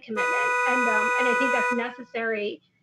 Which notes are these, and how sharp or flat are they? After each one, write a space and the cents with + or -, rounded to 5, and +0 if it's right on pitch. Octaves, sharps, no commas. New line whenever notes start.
B4 +0 D#6 +0